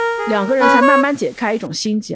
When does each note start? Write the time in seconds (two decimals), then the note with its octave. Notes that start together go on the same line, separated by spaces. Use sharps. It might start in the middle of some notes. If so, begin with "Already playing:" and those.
Already playing: A#4
0.18 G#4
0.60 C#4 B4
0.82 C#5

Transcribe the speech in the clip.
两个人才慢慢解开一种心结。